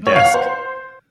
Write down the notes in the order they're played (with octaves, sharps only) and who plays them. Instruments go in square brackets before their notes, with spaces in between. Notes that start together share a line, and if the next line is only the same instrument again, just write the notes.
[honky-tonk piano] C#5
F5
F#5
C5